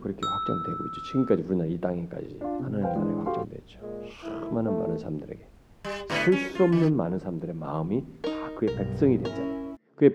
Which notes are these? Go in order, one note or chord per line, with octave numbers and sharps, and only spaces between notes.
E6
D4 F4
C3
B4 C5 F5 G5
E3 G#3 D4
F#4 G4 A4 F5 C6
A#2 G#3
D#3 A3 E4
A3
G3
G#2 D3 B3
C#4
F4
D#3
D#4 A#4
B1 G2 A#4
C#4 E4 A#4